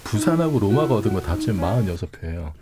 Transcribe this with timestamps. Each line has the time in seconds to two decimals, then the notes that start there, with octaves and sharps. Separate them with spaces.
0.15 D#4
0.22 E4
0.70 F#4
0.77 E4
1.04 F#4
1.31 D#4
1.58 C#4